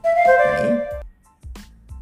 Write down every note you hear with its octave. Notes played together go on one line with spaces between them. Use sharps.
E5
F5
C5
D5